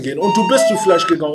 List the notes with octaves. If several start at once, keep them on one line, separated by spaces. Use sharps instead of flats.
A#5
E5
A5
E6